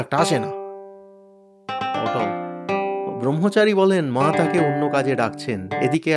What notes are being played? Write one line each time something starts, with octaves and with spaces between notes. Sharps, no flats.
G3
C4
C4
D4
F4
F3
G3
G3
D3
D3
D3
D3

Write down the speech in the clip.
একটা আসে না? অটল, ব্রহ্মচারী বলেন, মা তাকে অন্য কাজে ডাকছেন। এদিকে